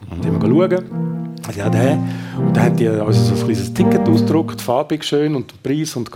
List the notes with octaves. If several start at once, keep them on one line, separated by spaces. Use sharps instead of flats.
C3 E3 A3
E3 A#3
A#2 F3 C4
C3 E3 G3 A#3
A#2 G3 A#3
A2 G3 A#3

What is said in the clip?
Mhm. Dann haben wir schauen, ja, der. Und dann haben die also so ein kleines Ticket ausgedruckt, farbig schön und Preis und